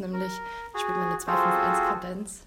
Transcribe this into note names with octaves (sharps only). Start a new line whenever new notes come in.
A#4
F#4 G#4
C4 F4 F#4 G#4 A4 C5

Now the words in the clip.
nämlich, da spielt man eine 2-5-1-Kadenz,